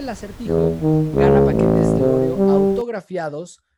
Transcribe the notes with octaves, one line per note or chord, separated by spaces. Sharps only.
E2
D#3
C#2
A1
C3
G3